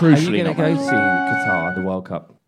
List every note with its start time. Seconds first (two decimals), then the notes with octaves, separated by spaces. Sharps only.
0.59 C#4
0.88 F#5